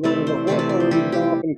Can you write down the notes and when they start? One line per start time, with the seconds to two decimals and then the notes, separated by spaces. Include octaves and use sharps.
0.04 C3 E3 A3 C4 D5
0.27 C5
0.47 C3 E3 A3 C4 D5
0.59 D5
0.69 D5
0.80 C5
0.91 E3 G3 E4 G4
1.12 G4